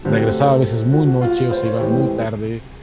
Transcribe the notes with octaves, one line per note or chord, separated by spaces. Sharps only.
D3 F#3 A3 C4 G4
F#4
F#4
F4
C5
C#5
A2 E3 G#3 C4 G4